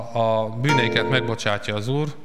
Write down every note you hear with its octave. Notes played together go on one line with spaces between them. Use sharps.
F2 A2 A#4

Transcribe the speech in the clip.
a bűneiket megbocsátja az Úr,